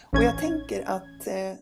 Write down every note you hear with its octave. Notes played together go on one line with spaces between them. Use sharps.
A1 C#4 G#6